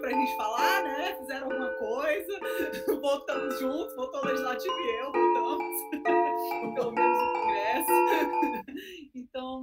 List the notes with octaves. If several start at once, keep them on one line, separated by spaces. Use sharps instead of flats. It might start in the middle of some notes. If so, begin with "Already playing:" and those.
Already playing: D4 A4 C5
A5
D4 A4 C5 A5
E4 A4 C5
E4 A4 C5
D4 A4 C5 E6
E6
D4 A4 C5 D6
C6
D4 F4 A4 G#5
G#5
D4 F4 A4 F5
G#5
D4 F4 B4 A5
B5
G#5
A5
A5
D4 F4 B4 A5
G#5
A5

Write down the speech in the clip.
para a gente falar, né? Fizeram alguma coisa, voltamos juntos, voltou o legislativo e eu, voltamos, pelo menos o Congresso. então,